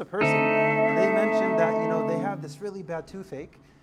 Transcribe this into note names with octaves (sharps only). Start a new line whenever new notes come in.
D3 A3 C4 D4 D#4 A4 E5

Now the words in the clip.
a person, and they mention that, you know, they have this really bad toothache,